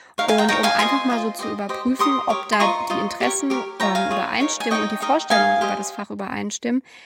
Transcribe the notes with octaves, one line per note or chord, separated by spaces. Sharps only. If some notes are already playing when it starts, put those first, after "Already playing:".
D#4 A#4 C#5 F5
F5 G#5
G5 A#5
D#4 A#4 C#5 G5 A#5
F5 G#5
F4 C5 D#5 G#5 C6
F4 C5 D#5
G4 C5 D#5
G4 C5 D#5
G4 A#4 C#5 C6 D#6
G4 A#4 C#5
C6
F4 C5 D#5 A#5 C#6
F4 C5 D#5
G4 A#4 C#5
G4 A#4 C#5
F4 G#4 C#5 G5 A#5
F5 G#5
F4 G#4 C#5
D#4 A#4 C#5
G#5
D#4 A#4 C#5 D#5 G5
D#4 A#4 D#5
D#4 A#4 D#5 F5 G#5
G4 C5 D#5